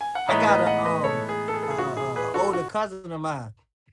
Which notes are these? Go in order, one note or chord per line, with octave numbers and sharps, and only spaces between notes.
G#5
F#5
A2 E3 G#3 B3 D#4 C#5 E5
B4 D#5
D#5 F#5
B4 D#5
A4 C#5
G#4
A4
G#4
A4
G#4
F#4
G#4
G#4 B4
F#4 A4
F#4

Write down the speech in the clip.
I got a um a, a, a older cousin of mine,